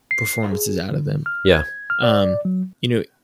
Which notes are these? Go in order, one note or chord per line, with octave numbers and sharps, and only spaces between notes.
C7
G#4
D3
F6
G#6
F6
D5
F#3